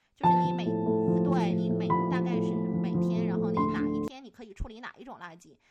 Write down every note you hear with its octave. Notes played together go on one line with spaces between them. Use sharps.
F3 A5
F3
A2
A2
F3
F3
A2
A2
F3 B5
F3
A2
A2
F3
F3
A2
A2
D2 C6
D3